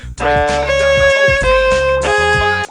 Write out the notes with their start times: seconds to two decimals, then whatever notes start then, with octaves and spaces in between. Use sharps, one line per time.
0.20 D3
0.65 C#5
1.44 C5
2.03 G#4